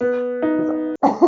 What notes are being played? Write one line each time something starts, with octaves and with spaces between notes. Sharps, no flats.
B3
D#4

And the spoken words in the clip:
c'est ça.